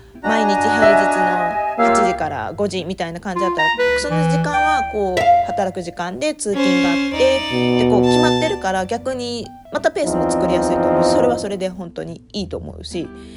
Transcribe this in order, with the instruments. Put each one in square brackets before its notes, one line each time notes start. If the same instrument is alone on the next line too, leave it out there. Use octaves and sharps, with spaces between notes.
[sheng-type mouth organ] D4 F#4 A#5 [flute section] D#5 G#5
[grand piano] E5
[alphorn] A#3 [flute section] F4 C#5 E6 [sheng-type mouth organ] G4 F5
[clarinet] F4
A#5
B4
E3
G5
[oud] E5 F5
[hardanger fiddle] C#4 C5
D#4 D5
[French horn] B2
[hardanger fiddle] A5
[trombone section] E2 F3 C4 D#4